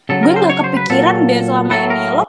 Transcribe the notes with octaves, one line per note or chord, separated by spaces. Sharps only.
C#3 F#3 A4
A#4
C5
C#5
C5
B4
A#2 F#3 A4
A2 F#3 A4
A#4